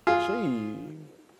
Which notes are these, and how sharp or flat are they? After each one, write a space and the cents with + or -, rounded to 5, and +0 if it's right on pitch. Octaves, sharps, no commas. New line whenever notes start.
F4 +0 G#4 +0